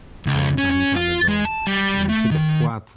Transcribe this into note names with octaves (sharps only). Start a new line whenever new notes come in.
C#2
C#4
C#4
F4
G#3
A5
G3
A3
D#3